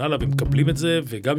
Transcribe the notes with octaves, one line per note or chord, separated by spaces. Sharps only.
C#3
C#3
B2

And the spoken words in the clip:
הלאה, ומקבלים את זה, וגם